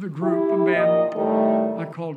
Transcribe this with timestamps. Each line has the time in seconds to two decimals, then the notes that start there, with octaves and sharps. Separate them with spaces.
0.22 E4 G4
0.74 A#2 D#3 D#5
1.16 A2 D#3 G3 A3